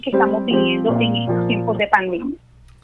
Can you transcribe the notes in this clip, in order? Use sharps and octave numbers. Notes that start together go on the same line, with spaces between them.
G3 C4 G4 C5
F3 C4 G4 C5
A#2 A#3 F4
A#2 F3 A#3